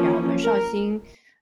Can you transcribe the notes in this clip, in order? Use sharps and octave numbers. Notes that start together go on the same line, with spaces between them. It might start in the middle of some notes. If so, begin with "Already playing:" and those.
Already playing: F3 A#3 C#4
A#4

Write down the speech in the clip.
然后我们绍兴